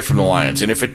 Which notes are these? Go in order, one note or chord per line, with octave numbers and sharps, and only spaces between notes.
C#3
C#3